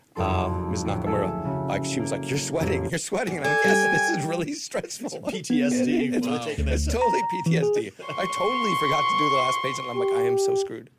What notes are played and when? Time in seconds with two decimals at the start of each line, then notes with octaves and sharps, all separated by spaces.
0.15 F#1 F2 F#3 A4 C6
0.84 D2 A2
1.06 G#4 A4 E5
1.45 C#3 F#3
1.99 A#3
2.59 A1 F2 A#3
3.27 E2
3.44 A4 D5 G#5
3.64 G3 G5
5.50 B3
6.58 D2
7.02 A#5
7.46 E3
7.63 G#4
8.08 C6 C#6
9.96 G4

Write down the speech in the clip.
uh, Ms. Nakamura. Like she was like, "You're sweating, you're sweating," and I'm like, "Yes, this is really stressful." PTSD It's, that it's totally PTSD. I totally forgot to do the last page, and I'm like, I am so screwed.